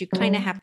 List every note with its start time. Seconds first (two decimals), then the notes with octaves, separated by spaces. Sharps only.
0.13 F#3
0.21 G3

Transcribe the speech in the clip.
you kind of have